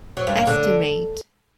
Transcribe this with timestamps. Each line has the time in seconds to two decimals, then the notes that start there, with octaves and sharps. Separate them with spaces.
0.17 F#3
0.27 G2
0.37 A#3
0.47 D3